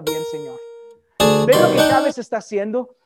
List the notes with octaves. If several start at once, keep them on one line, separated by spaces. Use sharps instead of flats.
A#4
D2 D4 G#4 A5 D#6
C2 B2 D#3 D5 C6
D4 D#4 F#5 G5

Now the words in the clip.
bien, Señor. ¿Ven lo que Javes está haciendo?